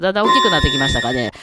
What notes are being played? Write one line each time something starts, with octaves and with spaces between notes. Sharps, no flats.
F#4 A6 A#6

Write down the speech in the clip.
だんだん大きくなってきましたかね。